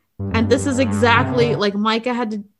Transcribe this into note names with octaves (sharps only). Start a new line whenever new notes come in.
G2
F2
G2
D3
C3
D3